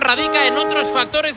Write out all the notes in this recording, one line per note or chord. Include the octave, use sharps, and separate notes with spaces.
D#4 G#4